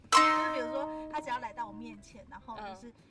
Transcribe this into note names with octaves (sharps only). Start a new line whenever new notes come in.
D#4 C6 E6